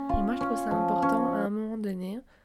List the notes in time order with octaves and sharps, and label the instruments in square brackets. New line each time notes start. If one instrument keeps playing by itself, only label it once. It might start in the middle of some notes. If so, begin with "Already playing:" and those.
Already playing: [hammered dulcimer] C#4
F4
C#4
F3
C#4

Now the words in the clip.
Et moi je trouve ça important à un moment donné